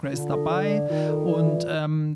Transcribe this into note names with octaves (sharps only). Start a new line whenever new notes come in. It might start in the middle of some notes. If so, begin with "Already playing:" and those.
D3 F4
A4
D3 D5
D5
D#3 F4
A4
E3 D5
F4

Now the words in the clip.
Race dabei und ähm,